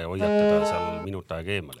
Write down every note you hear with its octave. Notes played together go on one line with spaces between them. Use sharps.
G#3
A4